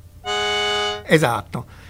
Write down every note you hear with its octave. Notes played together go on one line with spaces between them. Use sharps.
G#3 F#5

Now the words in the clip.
esatto.